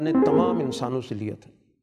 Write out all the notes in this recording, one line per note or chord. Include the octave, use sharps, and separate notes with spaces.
E4
C4
G#4
A#4
A#3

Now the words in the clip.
نے تمام انسانوں سے لیا تھا۔